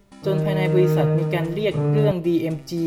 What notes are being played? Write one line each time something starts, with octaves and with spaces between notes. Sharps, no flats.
D#3
D3